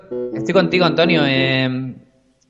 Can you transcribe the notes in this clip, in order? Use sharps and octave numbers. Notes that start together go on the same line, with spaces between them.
B2
A2
E2
E2
E2
F2